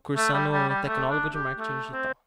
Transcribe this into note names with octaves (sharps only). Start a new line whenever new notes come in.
A3
G3
G3
G3
A3
D4
G4
A3
C4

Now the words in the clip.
cursando tecnólogo de marketing digital.